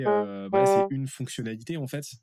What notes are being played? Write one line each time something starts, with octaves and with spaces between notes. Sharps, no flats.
G#3
G3